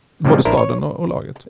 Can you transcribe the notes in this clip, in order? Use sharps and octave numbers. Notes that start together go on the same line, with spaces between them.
A2 C3 F3 G3 G#3
A1 D4 E4 A#4 C5
C#5